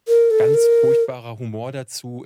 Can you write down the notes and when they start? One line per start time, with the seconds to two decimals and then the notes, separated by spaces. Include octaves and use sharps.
0.08 A#4
0.31 A4
0.54 A#4